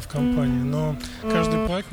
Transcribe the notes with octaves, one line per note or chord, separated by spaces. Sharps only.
B3
A3